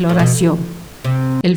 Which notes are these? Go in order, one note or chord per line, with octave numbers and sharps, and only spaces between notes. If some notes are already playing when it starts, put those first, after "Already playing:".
A2
B2
C3